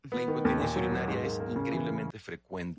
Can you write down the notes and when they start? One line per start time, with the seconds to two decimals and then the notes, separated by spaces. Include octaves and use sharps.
0.12 B3
0.28 D#3
0.45 D#2
0.60 A#2
0.76 F#3
0.92 F#3
1.08 G#2
1.24 A#3
1.40 A#3
1.56 C#3
1.72 E3